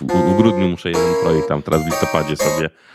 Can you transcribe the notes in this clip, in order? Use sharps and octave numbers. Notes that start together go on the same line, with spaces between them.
F3
A#3 C#4 E4
F5
D#4 G4 C#5 G5
C5 C#5 D#5 G#5 A5 B5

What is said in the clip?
W, grudniu muszę jeden projekt tam teraz w listopadzie sobie